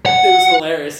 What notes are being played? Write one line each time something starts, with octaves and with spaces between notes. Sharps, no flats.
F#5